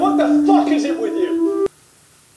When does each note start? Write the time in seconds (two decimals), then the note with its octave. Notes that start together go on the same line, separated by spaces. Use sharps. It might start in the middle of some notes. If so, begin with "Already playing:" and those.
Already playing: D4
0.86 E4
1.45 G4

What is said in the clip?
What the fuck is it with you?